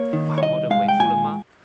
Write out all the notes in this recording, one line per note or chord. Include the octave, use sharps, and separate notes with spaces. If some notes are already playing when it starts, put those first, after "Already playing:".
Already playing: A#3 C#5
D#3
C#5
C2 D#5
G#3 F5
G5
A#2 G#5